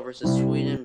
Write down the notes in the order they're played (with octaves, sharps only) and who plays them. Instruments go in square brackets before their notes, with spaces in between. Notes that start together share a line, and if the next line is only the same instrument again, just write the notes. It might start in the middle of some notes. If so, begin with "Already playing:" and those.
[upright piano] C3 G3 C4 E4